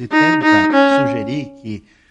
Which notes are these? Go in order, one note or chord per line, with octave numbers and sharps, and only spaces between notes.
D#4
D#4
C#4